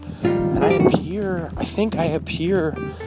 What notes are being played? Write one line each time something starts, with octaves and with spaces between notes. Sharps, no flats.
G#2 D#3 G3 F4
G#2 D#3 G3 G#4
G4
F#4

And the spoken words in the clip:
and I appear I think I appear